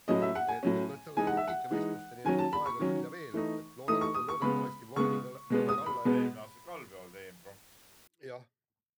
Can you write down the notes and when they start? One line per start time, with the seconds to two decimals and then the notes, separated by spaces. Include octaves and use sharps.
0.08 A2 F#3 C#4 D#5
0.22 E5
0.35 F#5
0.48 G#5
0.63 A2 F#3 C#4
1.17 E3 G#3 D#4 G#5
1.27 F#5
1.37 E5
1.48 F#5
1.71 E3 G#3 D#4
2.25 D#3 F#3 C#4 G#5
2.39 A5
2.53 B5
2.66 C#6
2.79 D#3 F#3 C#4
3.34 E3 A3 D#4
3.88 E3 A3 D#4 D#6
4.01 C#6
4.15 D#6
4.29 C#6
4.42 C#3 G#3 B3 B5
4.96 C#3 G#3 B3 C#6
5.50 B2 G#3 B3
5.69 D#6
5.86 B5
6.05 B2 G#3 B3